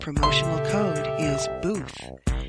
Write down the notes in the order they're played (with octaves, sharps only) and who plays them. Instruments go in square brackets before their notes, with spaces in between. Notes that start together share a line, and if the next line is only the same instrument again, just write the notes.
[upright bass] A#2 C#3 [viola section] G4 A4 [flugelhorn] E5 [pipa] C6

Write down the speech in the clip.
promotional code is BOOTH.